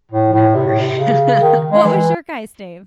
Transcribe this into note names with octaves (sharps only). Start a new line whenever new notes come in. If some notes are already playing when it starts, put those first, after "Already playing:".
A2
A2
C3
A2
C3
C#3
D#3
G#3
E3